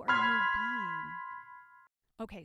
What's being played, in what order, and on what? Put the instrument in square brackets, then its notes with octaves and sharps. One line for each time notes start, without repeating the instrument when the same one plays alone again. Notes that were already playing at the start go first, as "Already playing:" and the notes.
[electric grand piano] B5 C6 F6 G#6